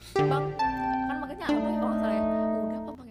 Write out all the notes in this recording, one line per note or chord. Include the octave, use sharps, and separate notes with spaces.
D3 G4
C4 G5 A5
A3 D4 D#4